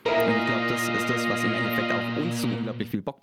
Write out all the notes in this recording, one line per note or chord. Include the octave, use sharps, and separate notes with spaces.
A#2 E4 F4 A#4 D#5